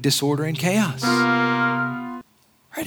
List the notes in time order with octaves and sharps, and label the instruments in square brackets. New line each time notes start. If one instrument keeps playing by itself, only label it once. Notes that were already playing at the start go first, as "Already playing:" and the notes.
[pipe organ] C3
[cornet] A#3 [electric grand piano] B3 F4 [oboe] A#4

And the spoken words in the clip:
disorder and chaos. Right?